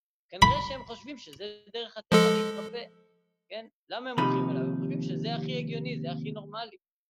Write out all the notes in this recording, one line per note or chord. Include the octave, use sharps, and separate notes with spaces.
B5
F3 G#3 A4
D#2 C3 F3 D#4 B5